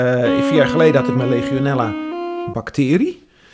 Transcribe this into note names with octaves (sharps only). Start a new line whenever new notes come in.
C#4
B3
C#4
D#4
F4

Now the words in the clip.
vier jaar geleden had ik mijn Legionella bacterie.